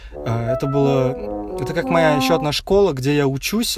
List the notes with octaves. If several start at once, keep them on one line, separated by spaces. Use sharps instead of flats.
D2
E5
B3
G#2
F#3
C4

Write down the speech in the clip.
э, это было это как моя еще одна школа, где я учусь.